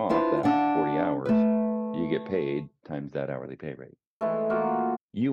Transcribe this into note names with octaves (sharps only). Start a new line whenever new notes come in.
D4 E4 F4 B4 C5
D4 F5 F#5
A3 B4
E3 G#3 A3
A#3 F4 F#4